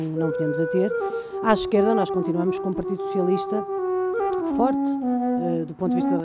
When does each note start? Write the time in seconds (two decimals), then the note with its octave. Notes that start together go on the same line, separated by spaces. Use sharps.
0.16 B4
0.23 A#4
0.31 B4
0.90 A#4
1.01 G4
1.11 A#4
1.31 G4
1.52 F#4
1.73 G4
2.08 G4
2.14 F#4
2.24 E4
2.35 E4
2.45 F#4
2.55 G4
2.74 E4
2.83 F#4
2.97 G4
3.67 G4
3.79 F#4
4.14 A#4
4.20 G4
4.31 F#4
4.41 E4
4.51 C#4
5.03 B3
5.85 B3
5.99 C#4